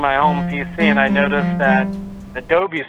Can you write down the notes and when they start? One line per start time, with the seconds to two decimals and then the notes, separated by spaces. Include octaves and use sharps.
0.21 F3
0.80 G#3
1.08 G3
1.37 F3
1.66 G3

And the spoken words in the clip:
my home PC and I noticed that Adobe